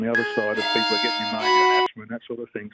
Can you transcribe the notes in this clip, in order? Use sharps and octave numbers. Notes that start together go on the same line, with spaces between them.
G#4 G#6
D#4 F5
F#4 B5